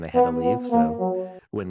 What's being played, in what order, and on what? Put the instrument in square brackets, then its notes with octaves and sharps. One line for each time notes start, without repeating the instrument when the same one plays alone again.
[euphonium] B3
B3
A#3
F#3